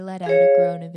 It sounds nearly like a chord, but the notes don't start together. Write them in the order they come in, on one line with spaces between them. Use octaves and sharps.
F5 G#4 C#5